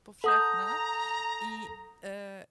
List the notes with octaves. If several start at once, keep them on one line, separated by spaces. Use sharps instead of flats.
A4 F#5 A#5 D#6 G6